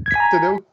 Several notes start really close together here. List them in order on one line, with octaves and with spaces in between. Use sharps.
G#6 B6 G#5 A#5